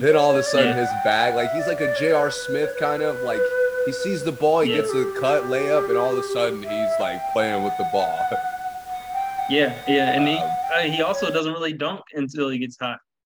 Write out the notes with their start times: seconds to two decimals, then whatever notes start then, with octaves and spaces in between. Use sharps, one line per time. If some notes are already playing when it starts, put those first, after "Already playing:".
0.09 C#5
0.28 C#5
0.46 D5
0.65 F#5
0.90 G5
1.15 G5
1.19 F#5
1.40 E5
1.59 D5
1.78 D5
1.96 C#5
2.14 B4
2.52 B4
2.63 C#5
2.74 B4
4.65 A4
4.90 G4
5.14 G4
6.64 E5
7.01 G5
7.39 F#5
8.89 F#5
9.13 G5
9.39 F#5
10.38 F#5
10.63 G5
11.13 C#5